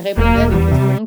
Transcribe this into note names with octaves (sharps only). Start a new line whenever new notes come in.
E1 A#3
E1
E2 G3
C3